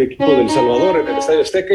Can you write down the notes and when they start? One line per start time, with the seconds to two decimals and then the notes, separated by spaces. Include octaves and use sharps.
0.21 C#4
0.49 D#4
0.77 D#4
1.06 C#4